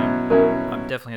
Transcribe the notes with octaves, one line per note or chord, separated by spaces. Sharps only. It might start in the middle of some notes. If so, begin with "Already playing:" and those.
Already playing: B2 F#3 C#4 E4
B2 F#3 C#4 E4 A#4